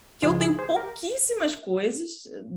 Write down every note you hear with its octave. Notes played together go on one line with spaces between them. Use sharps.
C#2 C#3 F3 G#3 F4 G#4
F4 G#4
G#4 C5
G4 A#4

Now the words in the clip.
que eu tenho pouquíssimas coisas